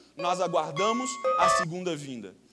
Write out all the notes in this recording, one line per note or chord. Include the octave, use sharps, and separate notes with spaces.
C#5
C#6 C7
C5 D#6
C#5 E5 C#6 D6 A6 B6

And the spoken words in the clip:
Nós aguardamos a segunda vinda.